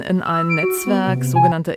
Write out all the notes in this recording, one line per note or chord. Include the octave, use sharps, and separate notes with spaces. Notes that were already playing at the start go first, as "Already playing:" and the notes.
E6
D7
F#4
B3
C3
G#5